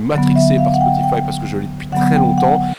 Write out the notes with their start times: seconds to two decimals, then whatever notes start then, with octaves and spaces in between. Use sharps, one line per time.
0.13 D3 F#3 B3
0.36 E5
0.58 F5
0.74 F#5
0.81 G5
1.03 G5
1.92 D3 F#3 B3 F#5
2.15 G5
2.38 F#5